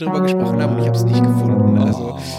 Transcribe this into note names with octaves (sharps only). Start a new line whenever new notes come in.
F#3
A#2
A#2
B3
G#2